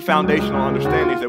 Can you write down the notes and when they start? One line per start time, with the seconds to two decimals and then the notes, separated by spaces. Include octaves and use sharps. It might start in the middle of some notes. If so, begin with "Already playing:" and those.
Already playing: F4
0.08 F#3
0.24 C#2
0.39 C#2
0.54 C#2
0.70 C#3
0.85 D#2 F#4
1.01 F4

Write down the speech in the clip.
foundational understandings that